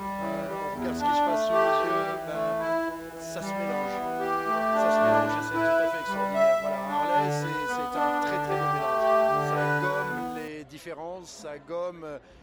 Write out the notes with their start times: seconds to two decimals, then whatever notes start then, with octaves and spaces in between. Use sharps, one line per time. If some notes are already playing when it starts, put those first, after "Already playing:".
Already playing: G3
0.19 E3
0.46 G3
0.72 E2
0.99 D4
1.26 A3
1.53 G4
1.80 E3
2.06 E3
2.33 A3
2.59 E4
2.86 E3
3.13 E3
3.40 G3
3.67 B3
3.93 E3
4.20 G4
4.47 A3
4.74 D4
5.00 A2
5.28 B4
5.54 E4
5.81 B4
6.08 G3
6.34 E5
6.61 G3
6.88 D4
7.15 D3
7.42 B4
7.68 B3
7.95 D4
8.22 D3
8.49 G4
8.75 A3
9.02 G4
9.29 D3
9.56 B4
9.83 D3
10.09 B3